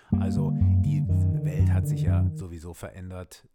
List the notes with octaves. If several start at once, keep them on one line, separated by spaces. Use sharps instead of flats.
F#2 G3 A#3
D3
F#2
D3
F#2 D#3
D3
F#2
D3
F#2